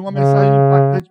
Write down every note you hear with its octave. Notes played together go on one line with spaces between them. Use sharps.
C#3